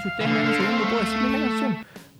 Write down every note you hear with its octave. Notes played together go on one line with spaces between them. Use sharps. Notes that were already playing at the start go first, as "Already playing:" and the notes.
Already playing: F5
E3
D3
D3
C4
A3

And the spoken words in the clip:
Si ustedes me dan un segundo, puedo decirles la canción.